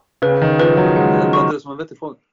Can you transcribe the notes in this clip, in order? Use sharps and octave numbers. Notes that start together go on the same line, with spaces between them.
C#3 B4
D#3
F3 B4
F#3
G#3 F#5
C#6